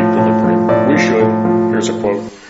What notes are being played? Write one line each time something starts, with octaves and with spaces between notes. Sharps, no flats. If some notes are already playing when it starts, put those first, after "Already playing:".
Already playing: A2 F3
A2
F3
A2 D5
F3
A2
F3